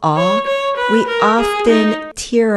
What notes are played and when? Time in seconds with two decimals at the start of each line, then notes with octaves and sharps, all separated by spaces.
0.17 C#5
0.47 C#5
0.77 B4
1.08 A#4
1.39 G#4
1.69 D#4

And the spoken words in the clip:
awe, we often tear